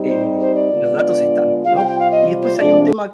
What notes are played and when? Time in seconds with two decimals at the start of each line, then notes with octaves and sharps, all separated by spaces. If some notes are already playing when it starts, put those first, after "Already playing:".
Already playing: G3 C4 D#4 G4
0.09 C5
0.40 C5
0.55 D5
0.71 D3 G#3 B3 D4 F4
1.65 C3 G3 C4 F4 F5
1.76 G5
1.88 G5
1.99 F5
2.11 D#5
2.42 C5
2.57 C3 F3 G#3 D4 D5